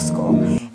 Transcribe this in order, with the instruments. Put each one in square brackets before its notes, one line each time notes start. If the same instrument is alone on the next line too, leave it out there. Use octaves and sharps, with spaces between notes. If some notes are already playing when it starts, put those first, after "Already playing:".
Already playing: [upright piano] F2 D#3 A#3 D#4
F#2 D#3 A#3 D#4